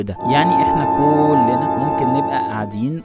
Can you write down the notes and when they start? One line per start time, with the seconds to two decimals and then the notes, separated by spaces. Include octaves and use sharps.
0.18 F#2 A2 D#4 F4 G#5 A5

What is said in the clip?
ده. يعني إحنا كلنا ممكن نبقى قاعدين